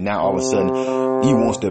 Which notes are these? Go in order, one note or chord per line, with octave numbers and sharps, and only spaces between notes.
C3
C3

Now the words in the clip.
Now all of a sudden, he wants to